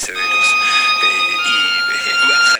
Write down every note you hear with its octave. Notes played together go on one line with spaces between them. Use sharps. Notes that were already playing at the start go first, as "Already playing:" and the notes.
D#6
F6
F6